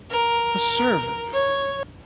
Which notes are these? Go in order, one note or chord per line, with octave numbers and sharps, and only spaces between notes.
A#4
C#5